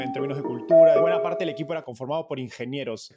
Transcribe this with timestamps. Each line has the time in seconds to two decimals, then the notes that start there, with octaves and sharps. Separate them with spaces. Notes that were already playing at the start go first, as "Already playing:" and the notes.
Already playing: C#4
0.19 G#4
0.44 E4
0.71 E5
0.96 G#4